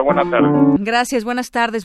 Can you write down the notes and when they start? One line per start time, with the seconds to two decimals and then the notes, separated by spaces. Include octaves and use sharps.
0.09 F3
0.39 D3
0.54 C#4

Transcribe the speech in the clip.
Buenas tardes. Gracias, buenas tardes.